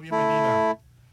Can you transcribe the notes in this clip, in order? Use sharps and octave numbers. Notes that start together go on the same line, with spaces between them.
A3 E4